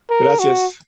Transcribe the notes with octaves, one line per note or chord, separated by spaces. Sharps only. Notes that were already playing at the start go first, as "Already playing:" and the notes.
A#4
F#4